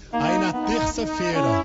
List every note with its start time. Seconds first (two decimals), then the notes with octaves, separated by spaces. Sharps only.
0.13 A#3 D#4
0.54 B3 D#4
0.94 D#4
1.33 C#4 E4